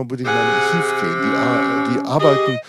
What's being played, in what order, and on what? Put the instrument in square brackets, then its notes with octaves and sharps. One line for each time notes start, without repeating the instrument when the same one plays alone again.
[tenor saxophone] C3 [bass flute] G#4 [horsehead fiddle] F#5 G#5
[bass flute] C#4 [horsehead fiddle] F#5
[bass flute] G4 [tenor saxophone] G#4 [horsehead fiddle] D#5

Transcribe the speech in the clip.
unbedingt in ein Archiv gehen. Die, die Arbeiten,